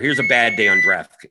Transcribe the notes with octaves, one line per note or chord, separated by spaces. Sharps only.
B6
C#7
B6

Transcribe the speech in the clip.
Here's a bad day on draft.